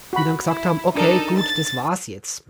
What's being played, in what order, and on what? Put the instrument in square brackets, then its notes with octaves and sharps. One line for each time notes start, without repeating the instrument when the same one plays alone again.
[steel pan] F#4 B5
[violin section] E4
[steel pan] D4 A#4 [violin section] D#4 A4
[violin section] A6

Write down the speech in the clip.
die dann gesagt haben, okay, gut, das war's jetzt.